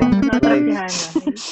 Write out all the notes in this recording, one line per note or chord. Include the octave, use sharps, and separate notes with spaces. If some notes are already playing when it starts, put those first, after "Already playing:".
B3
G3
C#4
B3
D4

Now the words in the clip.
Paano na-attract Like, si Hannah?